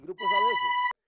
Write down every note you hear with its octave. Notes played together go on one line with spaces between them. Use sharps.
B5